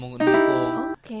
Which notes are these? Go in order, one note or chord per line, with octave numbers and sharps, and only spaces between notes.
D#4
G4
E4